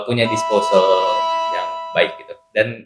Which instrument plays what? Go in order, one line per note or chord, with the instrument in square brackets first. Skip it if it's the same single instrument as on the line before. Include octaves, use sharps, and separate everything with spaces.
[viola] E5 B5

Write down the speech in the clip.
punya disposal yang baik gitu. Dan,